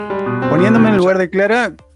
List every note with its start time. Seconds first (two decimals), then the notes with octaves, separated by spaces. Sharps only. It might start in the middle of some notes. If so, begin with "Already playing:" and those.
Already playing: G#3
0.10 G3
0.26 B2
0.42 C4
0.58 B2
0.76 D#3